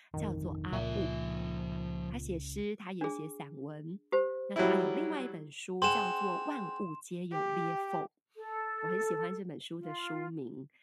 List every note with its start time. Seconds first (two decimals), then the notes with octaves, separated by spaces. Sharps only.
0.14 F1 A#1 F2 D#3
0.73 C#2 A#2 F3 E5
3.01 D4 G#4
4.12 G4 C5
4.56 F#3 G3 E4
5.82 C4 G#4 F#5 C6 E7
7.32 G4
8.37 A4
9.81 F4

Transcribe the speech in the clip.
叫做阿布。他写诗，他也写散文。那他有另外一本书，叫做《万物皆有裂缝》。我很喜欢这本书的书名，